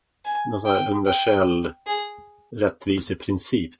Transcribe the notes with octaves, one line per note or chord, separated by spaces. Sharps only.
G#5
G5
G5
G#4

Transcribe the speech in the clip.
någon sån här universell rättviseprincip.